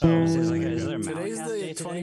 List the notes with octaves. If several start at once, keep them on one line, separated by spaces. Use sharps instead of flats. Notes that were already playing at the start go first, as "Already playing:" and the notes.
E3